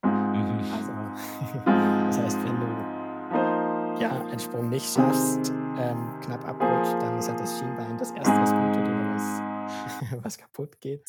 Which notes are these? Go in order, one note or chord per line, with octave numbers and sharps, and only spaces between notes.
G#2 G#3 C4 F4
G#2 F3 G#3 C4 F4
F3 A#3 D#4 C5
C3 D#3 C4 G#4 C5
F3 A#3 G#4 C5
G#2 G#3 C4 D#4 G#4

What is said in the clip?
Mhm. Also, das heißt, wenn du ja einen Sprung nicht schaffst, ähm, knapp abrutscht, dann ist halt das Schienbein das erste, was blutet oder was, was kaputt geht.